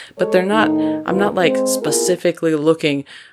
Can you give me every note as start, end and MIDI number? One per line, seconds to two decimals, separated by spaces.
0.18 0.41 56
0.18 0.41 69
0.18 0.41 73
0.51 0.98 45
0.51 0.98 51
0.51 0.98 57
0.51 0.98 63
1.07 1.27 38
1.07 1.27 51
1.07 1.27 59
1.07 1.27 64
1.07 1.27 65
1.07 1.27 71
1.40 1.79 56
1.40 1.79 60
1.40 1.79 72
1.82 2.10 58
1.82 2.10 59
1.82 2.10 64
1.82 2.10 65
1.82 2.10 68
1.82 2.10 70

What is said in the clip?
but they're not, I'm not like specifically looking,